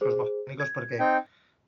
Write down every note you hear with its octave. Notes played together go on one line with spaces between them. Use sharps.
G#4 C5
G#6
C4 D#4 G5